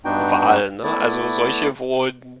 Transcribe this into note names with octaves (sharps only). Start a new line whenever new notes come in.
G2 B3 D4 D#4 F#4 G5
A3 B3 E4 D5